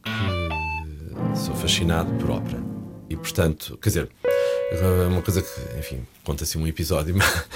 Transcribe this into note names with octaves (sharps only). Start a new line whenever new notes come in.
A2
D5
A5
A#2 D3 E3 F3 G#3 C4
G2 B2 F3 G#3
A1 E2 A#2 C#3 F3 A#3
G#1 F3
E3
B4 C#5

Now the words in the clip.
que sou fascinado por ópera. E portanto, quer dizer, agora uma coisa que, enfim, conta-se um episódio